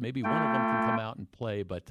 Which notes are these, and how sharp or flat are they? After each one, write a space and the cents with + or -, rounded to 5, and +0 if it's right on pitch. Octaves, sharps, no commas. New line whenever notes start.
A3 +25 F4 -20 G5 +0